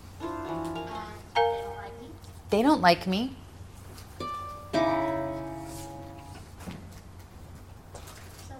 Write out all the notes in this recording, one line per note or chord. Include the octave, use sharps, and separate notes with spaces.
D4 E4 F4 C5
E3 F3 F4 F#4
A#4 F5 G#5 A#5
G#5 C6
A#4 F5 G#5 A#5
D5
C#3 D#4 E4 D6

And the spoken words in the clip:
Uh, they don't like me. They don't like me. So